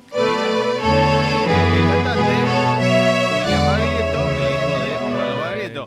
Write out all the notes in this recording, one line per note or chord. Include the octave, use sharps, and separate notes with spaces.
B2 A3 B4 D5
E2 D3 A3 A4 C#5
F#2 E3 B3 G#4 B4
B2 G#3 B3 G#4 B4
A4 C#5
B2 F#3 B3 C#5 E5
E2 D3 G#3 D5 F#5
C#5 E5
D2 C#3 E3 G#3
B2 G#3 B3
B4 D5